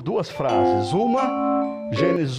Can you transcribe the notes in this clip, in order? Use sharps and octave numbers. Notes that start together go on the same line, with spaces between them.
D5 A5
C4 F4 C5 F5 F#5 G#5
G5
A3 C#4 D5 F#5 C6 E6
A3 D5
C#4 F#4 G#4 A4 B4 C#5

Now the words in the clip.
duas frases. Uma, Gênesis